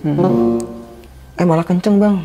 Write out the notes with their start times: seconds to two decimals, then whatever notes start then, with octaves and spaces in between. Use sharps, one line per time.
0.18 F3
0.23 F#3
0.29 A#2